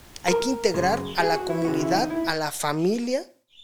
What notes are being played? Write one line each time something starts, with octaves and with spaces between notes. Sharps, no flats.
A#4
F#2 C#3 G#3
G#4
F#4
E4
C#3 E3 G#3 C#4 F#4
E4
D#4
E4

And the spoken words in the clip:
hay que integrar a la comunidad, a la familia,